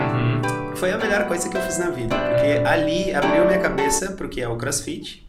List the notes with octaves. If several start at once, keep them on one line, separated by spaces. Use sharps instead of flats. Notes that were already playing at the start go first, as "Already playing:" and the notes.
Already playing: D3 F#3 A3 E4 G4
G4 B4
A2 F#3 B3 E4
C5 E5
B2 G3 D4 C5 E5
F#3 A3 D4 E4 G4
F#4 A4